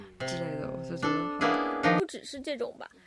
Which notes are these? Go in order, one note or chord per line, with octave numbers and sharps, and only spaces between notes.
C3
D4 A4
A#3 B3 C#4 D4 E4 G#4
D#3 F3 D4 D#4